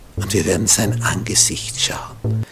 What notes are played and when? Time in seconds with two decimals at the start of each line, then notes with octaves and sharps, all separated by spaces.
0.18 G2
0.87 A#2
1.56 A2
1.73 C3
1.90 A#2
2.07 A2
2.24 A2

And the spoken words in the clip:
Und wir werden sein Angesicht schauen.